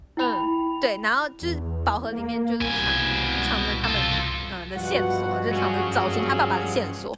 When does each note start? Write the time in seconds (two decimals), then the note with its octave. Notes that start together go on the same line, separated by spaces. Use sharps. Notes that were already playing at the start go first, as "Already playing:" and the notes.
0.17 E4 G5 B5 F7
1.42 E2
2.12 A#3
2.61 C2 B2 G#5
3.84 F4 A4
4.77 G2 B2 F3 F#4 F#5
5.53 F#3 C#4 G#4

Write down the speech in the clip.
嗯，对，然后就是宝盒里面就是藏藏着他们嗯的线索，嗯、就藏着找寻他爸爸的线索。